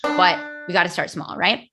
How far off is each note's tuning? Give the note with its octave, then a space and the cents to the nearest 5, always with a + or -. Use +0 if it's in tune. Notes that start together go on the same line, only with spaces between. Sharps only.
D4 +15